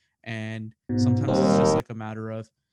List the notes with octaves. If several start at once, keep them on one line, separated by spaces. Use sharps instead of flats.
G#2 B2
D1 D#2 G3 C4 A#4